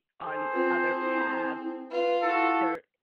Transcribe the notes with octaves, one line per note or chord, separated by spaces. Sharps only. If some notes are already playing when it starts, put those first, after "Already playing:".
G#4 A4 C5
C4 F4
E4
F4 B4
E4 F#4 A4